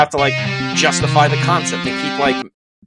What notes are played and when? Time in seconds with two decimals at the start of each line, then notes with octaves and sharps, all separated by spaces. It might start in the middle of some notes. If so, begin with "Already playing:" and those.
0.18 C3 D#4
0.38 G#3
0.46 G3
0.60 C4
0.74 F3
1.01 C3 D#3
1.29 D#3
1.43 C4
1.57 F3
1.84 G3 C4
2.26 C4